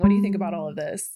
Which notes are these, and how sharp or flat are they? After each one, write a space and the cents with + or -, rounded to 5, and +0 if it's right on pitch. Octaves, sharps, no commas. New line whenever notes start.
G3 +40